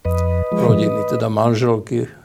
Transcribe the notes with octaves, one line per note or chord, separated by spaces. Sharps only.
F2 B4 D#5
F3 G#3